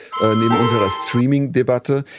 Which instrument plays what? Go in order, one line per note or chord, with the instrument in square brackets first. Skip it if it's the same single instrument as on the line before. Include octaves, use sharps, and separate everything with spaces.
[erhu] C6 [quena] E6
[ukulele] G4 A4 A#4